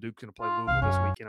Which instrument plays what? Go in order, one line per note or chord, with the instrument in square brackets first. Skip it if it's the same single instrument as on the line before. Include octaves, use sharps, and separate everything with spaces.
[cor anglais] F4
[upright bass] C2 C3 [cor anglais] F5
[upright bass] F#2 [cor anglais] C#4